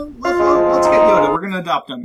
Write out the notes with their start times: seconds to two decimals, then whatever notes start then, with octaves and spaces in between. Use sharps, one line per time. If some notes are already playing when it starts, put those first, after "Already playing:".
0.25 F4 F5
0.39 G#3
0.55 F3
0.70 C4
0.85 D#4
0.99 D#4
1.15 G#3 F5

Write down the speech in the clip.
let's, let's get Yoda. We're going to adopt him.